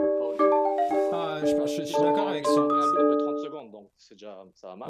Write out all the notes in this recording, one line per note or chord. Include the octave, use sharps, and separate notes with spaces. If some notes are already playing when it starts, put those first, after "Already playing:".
Already playing: D#4 G4 D5
D#4 G4 D5 D6
A5
G5
F5
D#4 G4 D5 G5
D4 A4 D5
D4 A4 D5 A5
A5
A#5
D4 A4 D5 C6
D6
D#6
D#6
D4 A4 D5